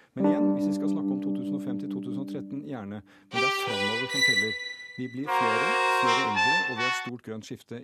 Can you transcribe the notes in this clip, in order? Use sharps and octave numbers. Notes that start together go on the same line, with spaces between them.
G3 D4
G4
B4
B6
A#3 F#4 A#4 C5
C4
A5
F#4